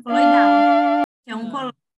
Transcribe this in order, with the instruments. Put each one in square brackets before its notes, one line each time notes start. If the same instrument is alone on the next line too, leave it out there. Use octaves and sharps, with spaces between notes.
[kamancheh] D4 F5